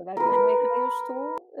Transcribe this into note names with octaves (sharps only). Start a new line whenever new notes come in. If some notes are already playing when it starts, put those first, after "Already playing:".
A#4 B4